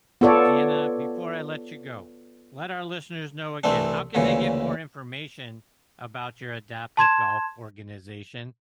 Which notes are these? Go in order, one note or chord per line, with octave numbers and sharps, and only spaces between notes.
B3 F4 A4 C#5 D5
C2 E3 A3 C4 D4
D2 A#2 C#3 E3
A5 C6 G#6 E7